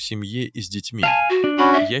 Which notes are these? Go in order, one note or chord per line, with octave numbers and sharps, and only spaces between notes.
F5 G#5 A5
F#4
D4
C#4 F#4 B5
E5